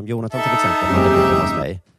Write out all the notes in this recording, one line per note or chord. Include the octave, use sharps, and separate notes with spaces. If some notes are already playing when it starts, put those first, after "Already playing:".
D#4 A4 E5
F#1 G#2 C3 C#4 G4